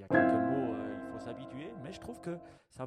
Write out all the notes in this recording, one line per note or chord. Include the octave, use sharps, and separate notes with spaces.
F#1 C4 E4 F4 G#6